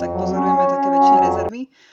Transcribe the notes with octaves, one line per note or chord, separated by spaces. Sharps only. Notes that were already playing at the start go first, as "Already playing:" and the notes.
Already playing: F2
F#3
C#4
C#4
C#4
F#3
F2